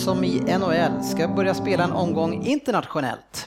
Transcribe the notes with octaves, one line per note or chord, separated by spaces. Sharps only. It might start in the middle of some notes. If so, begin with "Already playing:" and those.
Already playing: B2 F#3 A3
C2
A3
A3
C2
G3
G3
G3
A1
G3
A1
E3
G2
A3
A3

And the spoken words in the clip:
som i NHL, ska börja spela en omgång internationellt.